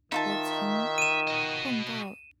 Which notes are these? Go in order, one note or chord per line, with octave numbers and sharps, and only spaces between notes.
D#3 D#4 F4 E5 A5
D#7 E7
F#4 D#5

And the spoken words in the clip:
我常碰到